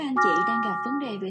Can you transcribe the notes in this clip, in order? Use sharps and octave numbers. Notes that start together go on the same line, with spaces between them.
F#4 G#5 D6 F6 A#6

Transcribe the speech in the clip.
anh chị đang gặp vấn đề về